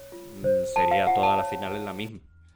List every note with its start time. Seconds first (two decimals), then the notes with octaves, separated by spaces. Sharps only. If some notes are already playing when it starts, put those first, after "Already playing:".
Already playing: C#5
0.12 F4
0.44 C5
0.76 C5 A5
0.91 F5
1.07 F4 F#5
1.23 A5
1.38 C#5
1.70 C#5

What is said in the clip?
mm, sería toda la final en la misma.